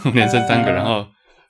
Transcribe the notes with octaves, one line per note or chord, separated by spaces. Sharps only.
G3 F#5
F#5
C3 F5
D#5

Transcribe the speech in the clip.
五年生三个，然后